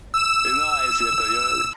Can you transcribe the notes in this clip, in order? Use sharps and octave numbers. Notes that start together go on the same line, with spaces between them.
E6 E7